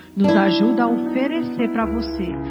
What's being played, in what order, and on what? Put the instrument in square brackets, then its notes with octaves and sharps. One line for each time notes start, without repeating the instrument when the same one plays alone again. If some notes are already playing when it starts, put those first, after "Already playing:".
[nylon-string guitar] D4 E4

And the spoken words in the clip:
nos ajuda a oferecer para você